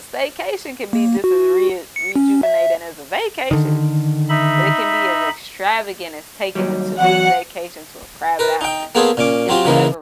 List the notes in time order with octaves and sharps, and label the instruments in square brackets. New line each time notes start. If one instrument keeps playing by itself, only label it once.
[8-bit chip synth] A#3
F#4
C#7
C#4
E5
[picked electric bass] D3 D#3
[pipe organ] D#4 E5 B5
[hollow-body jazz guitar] D#2 F#3 G3
[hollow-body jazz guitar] E2 F#3 F#4 [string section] F#5
[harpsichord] A#4 B4
D#4 G5
A#3 B3 G#4 A4 C5 C#5
A#2 C#4 D6
F#3 C4 F4 G4
C#3 E3 G#3 A#3 D#4 E4